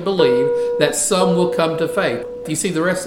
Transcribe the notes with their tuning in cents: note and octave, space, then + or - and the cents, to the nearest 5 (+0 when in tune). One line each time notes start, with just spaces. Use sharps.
B4 -45
B4 -20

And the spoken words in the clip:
believe that some will come to faith. You see, the rest